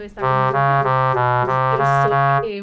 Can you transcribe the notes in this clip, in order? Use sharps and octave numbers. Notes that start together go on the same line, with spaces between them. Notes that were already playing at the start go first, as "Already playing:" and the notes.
C3
C#3
C3
B2
C3
C#3
C#3